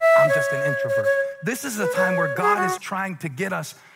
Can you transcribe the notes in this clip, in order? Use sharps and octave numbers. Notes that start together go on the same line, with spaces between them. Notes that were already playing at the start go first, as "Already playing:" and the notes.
Already playing: E5
C#5
C#5
C#5
B4
C#5
F#4
G#4
F#4